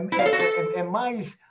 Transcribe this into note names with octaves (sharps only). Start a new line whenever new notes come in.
E4
F5
A4
F#4
A4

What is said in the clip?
é, é, é mais